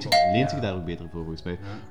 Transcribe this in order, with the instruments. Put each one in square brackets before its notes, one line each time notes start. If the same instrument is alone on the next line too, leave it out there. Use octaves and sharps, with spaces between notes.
[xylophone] D#5 F5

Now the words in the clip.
leent, zich daar ook beter voor, volgens mij. Ja.